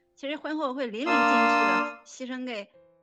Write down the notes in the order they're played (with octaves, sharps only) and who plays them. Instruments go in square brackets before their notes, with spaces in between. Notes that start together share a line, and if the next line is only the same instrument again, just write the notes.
[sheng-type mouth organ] A#3 D4 F5 C6 D#6 E6